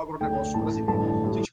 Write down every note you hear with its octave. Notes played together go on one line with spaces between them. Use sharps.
D2 D3 A3 D4 G5
A1 A2 E3 A3 A5
A1 G2 D3 A5
A2 G3